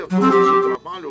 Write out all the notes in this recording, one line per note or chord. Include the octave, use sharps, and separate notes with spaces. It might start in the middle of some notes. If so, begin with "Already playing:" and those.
F#3
C4
G4